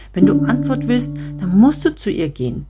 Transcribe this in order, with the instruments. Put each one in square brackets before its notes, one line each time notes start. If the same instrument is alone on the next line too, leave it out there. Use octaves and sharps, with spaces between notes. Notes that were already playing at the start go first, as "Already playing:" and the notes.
[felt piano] D3 C#4